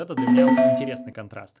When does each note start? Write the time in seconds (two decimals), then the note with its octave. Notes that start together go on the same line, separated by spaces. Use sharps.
0.17 C4
0.27 B3
0.37 C5
0.47 C4
0.57 E5